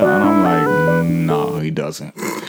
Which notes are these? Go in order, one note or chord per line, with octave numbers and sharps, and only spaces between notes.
F#4 D5
D4 E4
A4 F#5
G#4 B4
D5
D4
A4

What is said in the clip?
And I'm like, no, he doesn't.